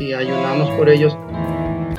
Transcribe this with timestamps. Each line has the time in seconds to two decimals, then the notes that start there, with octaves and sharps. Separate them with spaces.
0.21 F3 E4 C#5 F5
0.67 G#2 E3
1.27 E2 A2 D#3 E3